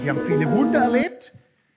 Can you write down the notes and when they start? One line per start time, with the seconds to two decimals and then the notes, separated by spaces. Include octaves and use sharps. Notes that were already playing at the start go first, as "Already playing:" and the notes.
Already playing: B3
0.09 D#4
0.16 B3
0.31 G#4
0.45 A#3
0.52 G#4
0.75 A#3 D#4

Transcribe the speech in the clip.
Die haben viele Wunder erlebt.